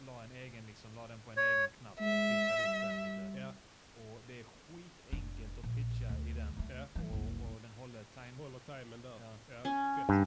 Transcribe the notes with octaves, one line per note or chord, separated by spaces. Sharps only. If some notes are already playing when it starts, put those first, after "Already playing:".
C#5
G#3 E5
G3
F1 D4
A#1
D2
D2 A3
E3 G3
F#1 C2
C#4
G2